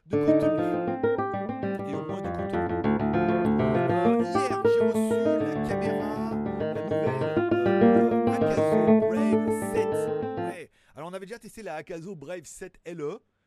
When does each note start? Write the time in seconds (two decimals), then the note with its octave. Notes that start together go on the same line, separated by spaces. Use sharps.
0.13 D3
0.27 D#4
0.42 D#4
0.58 F3
0.73 C4
0.87 C4
1.03 A#4
1.18 G4
1.33 G3
1.49 C4
1.63 G3
1.79 G3
1.93 D#3
2.09 G3
2.24 F2
2.39 G3
2.53 F2
2.69 F2
2.84 D2
2.99 D2
3.13 F3
3.28 D2
3.45 D2
3.59 C3
3.75 F3
3.89 F3
4.05 A#3
4.19 F3
4.35 G4
4.50 G4
4.64 A#4
4.80 A3
4.94 A3
5.10 A#4
5.25 D#4
5.40 D3
5.55 D2
5.71 G3
5.85 D3
6.00 D2
6.16 D2
6.31 D2
6.46 G3
6.60 D#3
6.75 D#3
6.91 D#3
7.06 C3
7.21 D#3
7.36 F4
7.51 F4
7.66 G3
7.81 A#3
7.96 F4
8.11 A#3
8.27 C4
8.41 D#3
8.57 D#3
8.72 A3
8.87 A3
9.02 A3
9.16 D4
9.32 A4
9.47 A4
9.62 G3
9.76 A4
9.92 D#3
10.07 C4
10.22 C4
10.37 F3